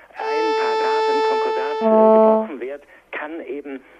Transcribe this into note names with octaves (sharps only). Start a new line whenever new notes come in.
A4
A3